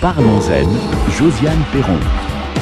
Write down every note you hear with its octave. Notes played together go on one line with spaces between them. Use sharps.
D3 E3 G#3 F4 A4 A#4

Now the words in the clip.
Parlons-en, Josiane Perron.